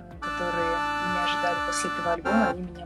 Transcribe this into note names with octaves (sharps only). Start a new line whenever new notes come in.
D4 A5 D6 E6 F#6
C4 C#4 A4 C5 G5 F6